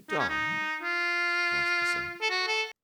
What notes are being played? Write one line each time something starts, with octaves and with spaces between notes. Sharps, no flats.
D#4
C#4
D#4
F4
A4
F#4
A4